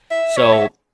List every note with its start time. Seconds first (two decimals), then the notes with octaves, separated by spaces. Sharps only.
0.11 E5
0.37 C#5
0.53 E5